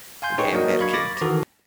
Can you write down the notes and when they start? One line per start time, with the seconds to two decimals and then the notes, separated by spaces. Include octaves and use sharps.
0.22 F5 G#5 C6 G6
0.38 D#4 G#4 B4 C#5 G5 C#6
0.52 F#3 A#3 D4 F#4 A#4 D#5
0.80 F5 B5 C#6 G#6
0.93 B5 D6 A6 A#6
1.21 D#3 E3 F#4 A4